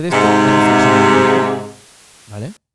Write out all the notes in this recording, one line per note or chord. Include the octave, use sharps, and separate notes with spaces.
G#2 C3